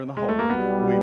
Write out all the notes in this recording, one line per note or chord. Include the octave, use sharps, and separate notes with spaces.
G#3
A3
A#3
B1 B2 G3 B3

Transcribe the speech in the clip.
in the hallway. We'd